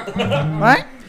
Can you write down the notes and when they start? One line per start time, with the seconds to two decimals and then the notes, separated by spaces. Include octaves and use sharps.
0.16 G3
0.25 A2
0.34 D3
0.43 D#3